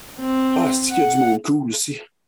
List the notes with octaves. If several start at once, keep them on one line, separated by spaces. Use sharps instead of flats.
C4
F#5